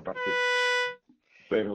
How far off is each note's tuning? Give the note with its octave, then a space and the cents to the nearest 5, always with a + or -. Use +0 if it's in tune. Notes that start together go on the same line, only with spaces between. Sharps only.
B4 +0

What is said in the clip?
parte. Pero